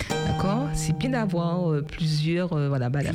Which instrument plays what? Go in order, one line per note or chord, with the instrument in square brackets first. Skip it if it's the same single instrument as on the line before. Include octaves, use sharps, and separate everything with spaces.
[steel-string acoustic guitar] D#3 G5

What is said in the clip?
D'accord? C'est bien d'avoir euh, plusieurs euh, voilà, bananes.